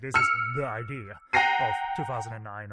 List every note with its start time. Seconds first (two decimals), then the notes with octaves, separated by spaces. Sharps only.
0.14 E6 F6 C#7
1.33 F#5 G5 A#5 A#6 C7 D#7